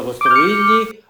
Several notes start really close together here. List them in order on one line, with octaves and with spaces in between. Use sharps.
D6 G6 F6 C#7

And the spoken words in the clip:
a costruirgli